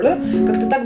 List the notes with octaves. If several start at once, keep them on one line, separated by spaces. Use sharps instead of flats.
C#4
B3
A3
F#4